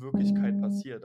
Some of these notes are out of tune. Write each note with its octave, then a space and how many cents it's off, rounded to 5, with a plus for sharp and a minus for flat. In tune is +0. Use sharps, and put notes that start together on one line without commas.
G3 +40